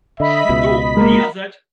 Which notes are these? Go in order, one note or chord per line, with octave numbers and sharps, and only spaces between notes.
D3 D#5 E5 B5 B6
C#2 B2
G#3 A#3 A#4